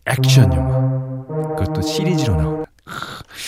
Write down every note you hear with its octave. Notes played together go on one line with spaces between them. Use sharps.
C3
D#3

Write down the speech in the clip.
액션 영화. 그것도 시리즈로 나오는